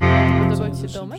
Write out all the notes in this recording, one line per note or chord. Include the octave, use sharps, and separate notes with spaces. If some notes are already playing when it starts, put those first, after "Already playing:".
Already playing: F2 C3 F3